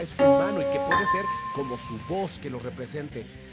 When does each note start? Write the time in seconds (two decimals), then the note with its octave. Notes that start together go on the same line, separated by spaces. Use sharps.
0.19 C#4
0.91 C6 A6